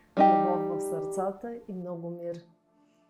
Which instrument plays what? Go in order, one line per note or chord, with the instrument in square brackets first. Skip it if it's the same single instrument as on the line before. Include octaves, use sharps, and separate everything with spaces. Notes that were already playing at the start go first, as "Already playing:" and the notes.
[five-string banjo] G3 D#4 G4